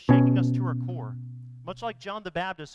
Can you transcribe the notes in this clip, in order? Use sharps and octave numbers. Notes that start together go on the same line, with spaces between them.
B2 C#4